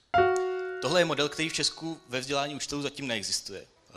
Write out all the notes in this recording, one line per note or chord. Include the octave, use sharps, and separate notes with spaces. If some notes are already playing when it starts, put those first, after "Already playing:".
F#4 F5